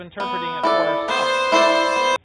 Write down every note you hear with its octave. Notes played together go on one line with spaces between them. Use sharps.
B3
E4 A4 D5
B3 C5
E4 A4 C5 D5
B3